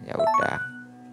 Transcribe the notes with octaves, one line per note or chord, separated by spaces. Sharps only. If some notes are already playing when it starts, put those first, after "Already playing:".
E5
A5
C#6
F#6